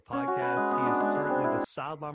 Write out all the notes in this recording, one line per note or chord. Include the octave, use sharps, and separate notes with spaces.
C#4
F#4
B4
G#3
B3
D4
G#3
G#3
C4
E4